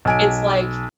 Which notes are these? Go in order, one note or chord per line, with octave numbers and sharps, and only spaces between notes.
B1 G#5 D7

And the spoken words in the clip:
it's like